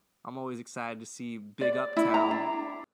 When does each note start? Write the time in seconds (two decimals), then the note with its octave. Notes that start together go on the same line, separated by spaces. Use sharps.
1.61 D5
1.97 E4
2.14 A#5
2.31 D4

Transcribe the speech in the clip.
I'm always excited to see Big Uptown